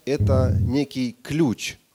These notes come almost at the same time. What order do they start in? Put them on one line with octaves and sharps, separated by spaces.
G#2 F#3 F2 B2